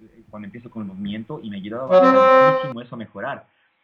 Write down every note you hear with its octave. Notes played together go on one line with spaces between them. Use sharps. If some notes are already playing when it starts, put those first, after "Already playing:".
F#3
C4
C4